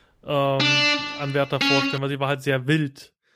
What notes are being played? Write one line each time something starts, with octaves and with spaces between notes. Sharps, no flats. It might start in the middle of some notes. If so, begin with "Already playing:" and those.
D4
C#4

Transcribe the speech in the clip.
ähm, Anwärter vorstellen, weil sie war halt sehr wild.